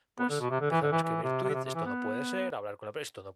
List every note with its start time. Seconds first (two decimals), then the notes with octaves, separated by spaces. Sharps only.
0.19 B3
0.29 D3
0.40 B2
0.50 C3
0.61 D3
0.71 E3
0.82 D3
0.92 E3
1.02 E3
1.23 C3
1.43 C3
1.49 D3
1.54 C3
1.64 C3
1.74 E3
1.85 B3